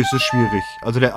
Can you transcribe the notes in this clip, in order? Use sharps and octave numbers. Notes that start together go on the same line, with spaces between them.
G5
D#6
D#5
A5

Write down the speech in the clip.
es ist schwierig. Also, der,